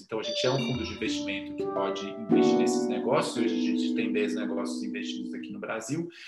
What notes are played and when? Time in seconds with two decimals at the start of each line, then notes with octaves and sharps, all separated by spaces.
0.24 D5
0.46 F#4
0.58 A#3
0.75 E2
1.07 D4
1.60 G4
1.76 E5
2.29 A#3 B3 D4 E4 F#4 F#5
3.36 B3 D#4 E4 A4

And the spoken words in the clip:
Então, a gente é um fundo de investimento que pode investir nesses negócios. Hoje, a gente tem 10 negócios investidos aqui no Brasil,